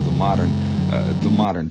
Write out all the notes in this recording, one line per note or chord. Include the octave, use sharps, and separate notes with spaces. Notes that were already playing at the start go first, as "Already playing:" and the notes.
Already playing: D2 C#3 F#3
F#2 C#3 G#3
F#2 D3 F#3
E3 A3 D4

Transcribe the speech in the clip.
the modern, uh, the modern